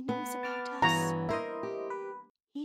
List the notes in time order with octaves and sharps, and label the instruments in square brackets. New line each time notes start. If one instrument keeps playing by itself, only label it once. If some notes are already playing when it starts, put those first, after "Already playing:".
[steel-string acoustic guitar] B3
[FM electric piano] A5 D6 F6
[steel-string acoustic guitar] G2 [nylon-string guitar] E3 B3 [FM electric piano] F#4 G#4 C#5 [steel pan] A#5
[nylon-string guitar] A#3 A#4 [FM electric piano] E4 C5 D#5
[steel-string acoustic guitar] G4
[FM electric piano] B4